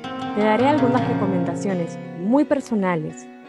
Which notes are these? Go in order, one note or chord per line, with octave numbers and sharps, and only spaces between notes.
C4
C4
D#4
A#2
C#3
F3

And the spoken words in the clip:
Te daré algunas recomendaciones muy personales,